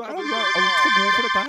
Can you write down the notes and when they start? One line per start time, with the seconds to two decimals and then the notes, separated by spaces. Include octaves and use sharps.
0.15 C6 D6 G6 A6